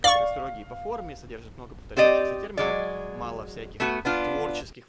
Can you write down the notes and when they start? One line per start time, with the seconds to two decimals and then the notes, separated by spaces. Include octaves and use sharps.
0.04 D5 F5 C#6
1.97 C4 G4 D5 D#5
2.57 F#3 G#3 D5
3.80 A3 B3 F#4
4.05 B3 D4 F4